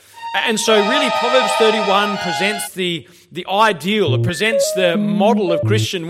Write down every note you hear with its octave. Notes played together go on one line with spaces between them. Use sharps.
A#5
D#5 E5 G5 A5 A#5 D#6
F5 G#5 F#6
A#2
A6
C#5
D#5
G#3
D5
A2